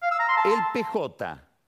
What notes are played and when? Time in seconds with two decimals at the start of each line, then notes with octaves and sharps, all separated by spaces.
0.02 F5
0.11 E6
0.20 A#5
0.28 C6
0.37 A5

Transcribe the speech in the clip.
El PJ